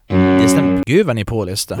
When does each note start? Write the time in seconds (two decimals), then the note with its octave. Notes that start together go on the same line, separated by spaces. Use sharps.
0.11 F#2